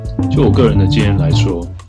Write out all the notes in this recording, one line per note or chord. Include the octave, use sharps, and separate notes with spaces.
G2 C4
D3
G2 A#3
D3 A#3
G2 D4
D3
G2
D3
A2 D4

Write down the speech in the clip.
：“就我个人的经验来说